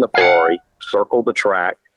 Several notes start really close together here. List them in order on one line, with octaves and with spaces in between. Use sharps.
F5 G#5 F#5